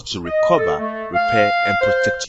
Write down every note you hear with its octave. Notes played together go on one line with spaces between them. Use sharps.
D#5
A4
A3
F5
C5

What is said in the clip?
to recover, repair, and protect